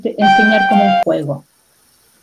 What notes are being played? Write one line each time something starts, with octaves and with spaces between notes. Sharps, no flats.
G5
F5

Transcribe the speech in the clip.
enseñar como un juego.